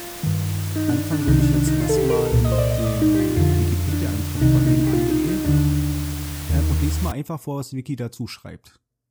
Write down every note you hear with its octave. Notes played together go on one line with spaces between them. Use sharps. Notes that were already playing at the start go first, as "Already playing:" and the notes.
Already playing: F4
G2 D#3
D#4
D4
D4
C2 C3 D#3 D#4
D4
D4
D#4
F4
A4
G4
A#4
A4
C2 A#2
D#5
C5
D5
D#5
D5
D#4
G4
F4
F2 D3 F4
F4
D4
D4
C2 C3 D#3 D#4
D4
D#4
D#4
G4
F4
D#4
D#4
D#2 D3 D4
D#2 D#3